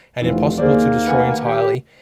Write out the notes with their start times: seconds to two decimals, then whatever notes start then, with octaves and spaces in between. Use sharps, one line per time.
0.21 F1 E3 F4
0.58 D#2 A#3 G#4 C5 D5
1.06 B4 F#5 G#5
1.40 G4